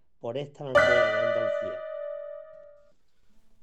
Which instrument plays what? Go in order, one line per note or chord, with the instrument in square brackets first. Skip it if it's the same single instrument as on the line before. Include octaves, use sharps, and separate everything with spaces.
[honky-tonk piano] D5 D#5 F#6 B6